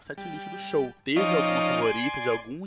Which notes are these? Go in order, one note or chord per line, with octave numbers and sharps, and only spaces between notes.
G3
F3 C#4 D#4 D5 D#5 F5
D5 G#5 C6